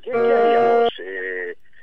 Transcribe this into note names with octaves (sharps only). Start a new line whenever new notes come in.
B2 A#3
G#3
B2